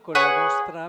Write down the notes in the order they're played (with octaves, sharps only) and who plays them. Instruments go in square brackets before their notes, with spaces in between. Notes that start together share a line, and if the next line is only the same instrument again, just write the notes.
[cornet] G#4 [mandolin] B4 C#5 F#5